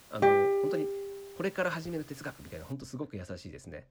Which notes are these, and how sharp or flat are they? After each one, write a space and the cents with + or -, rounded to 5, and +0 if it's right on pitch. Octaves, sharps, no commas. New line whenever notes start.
G4 +20